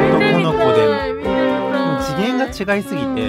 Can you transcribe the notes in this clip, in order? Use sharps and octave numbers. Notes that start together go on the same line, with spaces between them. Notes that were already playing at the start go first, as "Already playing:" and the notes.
Already playing: D#3 A3 C4 G4
A4
G3 C4 A#4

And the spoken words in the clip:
男の子でも。見てみたい。もう次元が違いすぎて。